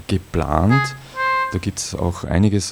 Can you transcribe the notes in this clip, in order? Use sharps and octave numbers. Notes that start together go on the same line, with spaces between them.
G#4
C5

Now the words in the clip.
geplant. Da gibt es auch einiges